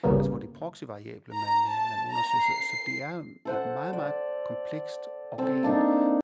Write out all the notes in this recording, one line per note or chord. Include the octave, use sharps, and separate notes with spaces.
G#1 C#2 C#3 G3 A#3 B3
A#5
A5
A#5
C7
A4 C5 F#5
D5
C4 A4
A#3 D4 D#4